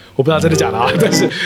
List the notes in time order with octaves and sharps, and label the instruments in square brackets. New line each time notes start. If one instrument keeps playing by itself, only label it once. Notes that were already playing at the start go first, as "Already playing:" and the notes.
[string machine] F#2 F#3 A3
[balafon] G4 A#4
[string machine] C3 G3 C4 D#4 G4 [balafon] A4 C5
[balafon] A#4 D5
C4 D#4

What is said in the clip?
我不知道真的假的啊， 但是